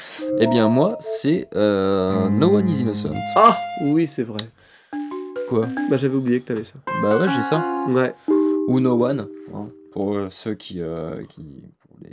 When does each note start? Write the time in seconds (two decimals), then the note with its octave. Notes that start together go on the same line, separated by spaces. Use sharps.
0.19 D#4 C5
0.42 E5 A#5
0.78 D#5
1.04 A4 E5
2.08 G#2
3.13 F5
4.93 D4
5.11 F#4
5.36 B4
5.62 C4
5.77 D4
6.87 C5
7.11 F#5
7.27 C#4
7.53 F4
8.28 D#4 G4